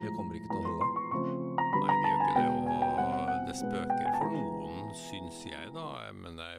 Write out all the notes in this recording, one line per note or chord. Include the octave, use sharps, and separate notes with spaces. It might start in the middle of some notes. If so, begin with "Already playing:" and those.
Already playing: A2 F3 G#3 A#5
E3 G#3 B3 A#5
C6
C6
C#6
C#3 F3 A3 C4 C#6
A#5
D3 G3 B3 B5
A#5
A5
G#5
B2 G#3 B3 G5
G#5
G5
B2 G3 C4 F#5
F#5
F#5
B2 G#3 B3
G5
G#5
A5
E3 G#3 B3 A#5